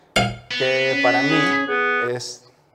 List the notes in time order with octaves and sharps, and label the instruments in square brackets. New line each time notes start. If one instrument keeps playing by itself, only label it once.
[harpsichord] F5
[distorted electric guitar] B3
[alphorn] C#4
[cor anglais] G#4
[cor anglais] B3 [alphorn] G#4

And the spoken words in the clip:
que para mí es